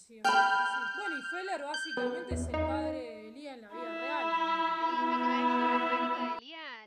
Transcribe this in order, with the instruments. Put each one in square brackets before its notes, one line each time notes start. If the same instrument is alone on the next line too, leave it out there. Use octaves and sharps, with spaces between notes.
[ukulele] G5 A5 B5 [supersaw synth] F6 G6
[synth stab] G6
B3
E2
D#4
[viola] E4
B3 E4